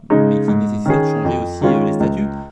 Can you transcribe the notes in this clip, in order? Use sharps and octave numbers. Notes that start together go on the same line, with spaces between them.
C#3 G#3 D#4
G#2
D#3 C#4 G#4
F2
D#3 G#3 C#4 F4
C#2